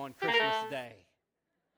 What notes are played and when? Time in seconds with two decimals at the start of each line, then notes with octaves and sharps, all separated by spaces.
0.22 G4
0.28 A#3
0.34 A#4
0.39 A3